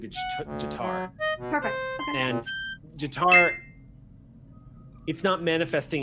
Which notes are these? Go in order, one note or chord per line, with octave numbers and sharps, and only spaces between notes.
F#5
D2
F#3
D#5
B2
C5
C6
A#2
G6
A#6 C7 E7